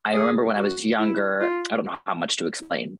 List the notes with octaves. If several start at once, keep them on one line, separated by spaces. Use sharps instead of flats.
G#4
F#4
E4
F4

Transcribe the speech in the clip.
I remember when I was younger, I don't know how much to explain.